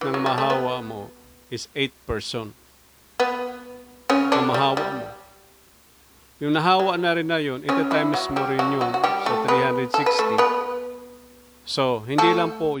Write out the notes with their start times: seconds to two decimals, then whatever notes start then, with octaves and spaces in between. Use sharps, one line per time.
0.01 E3
0.14 F#3
0.26 G3
0.38 A3
0.50 B3
3.20 B3
4.10 C#3 C#4
4.32 D3 D4
4.54 G3
4.77 G3
6.80 F#3
7.69 C#3 C#4
7.91 E3 E4
8.14 F#3 F#4
8.36 G3 G4
8.59 F#3 F#4
8.81 F#3 F#4
8.94 F#4
9.04 G3 G4
9.26 A3 A4
9.48 B3 B4
9.94 A4
10.06 B4
10.19 A3 A4
10.38 B3 B4
12.18 A3 A4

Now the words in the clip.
ng mahawa mo is 8%. Ang mahawa mo. Yung nahawa na rin na yun, ita times mo rin yun sa 360. So, hindi lang po